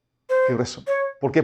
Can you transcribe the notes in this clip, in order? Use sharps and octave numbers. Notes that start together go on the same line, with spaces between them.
C5
C#5